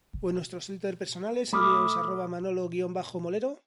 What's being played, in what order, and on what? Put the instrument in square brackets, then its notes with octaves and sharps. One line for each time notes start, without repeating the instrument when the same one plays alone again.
[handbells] A3 B5 D6 D#6 F6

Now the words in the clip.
o en nuestros Twitter personales, el mío es arroba manolo-molero.